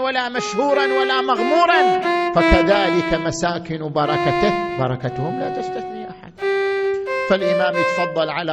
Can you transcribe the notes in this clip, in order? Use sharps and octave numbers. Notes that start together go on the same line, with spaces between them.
G#4
G4
F4
F#4
F4
E4
E4
F4
F#4
G4
C5
D5
C5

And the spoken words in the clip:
ولا مشهورا ولا مغمورا. فكذلك مساكن بركته بركتهم لا تستثني أحد. فالإمام يتفضل على